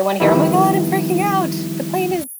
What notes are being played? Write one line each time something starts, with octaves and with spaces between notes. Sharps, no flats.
D#3 F3 G3 B3 D#4 E4